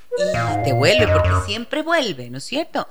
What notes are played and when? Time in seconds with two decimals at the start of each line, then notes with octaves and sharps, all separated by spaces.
0.12 B4
0.19 D5
0.26 D#5
0.34 A#2 F5
0.48 G#2
0.62 A#2
0.88 D#5
0.99 G#2
1.06 F#2 D#5
1.24 F#2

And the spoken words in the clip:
y te vuelve, porque siempre vuelve, ¿no es cierto?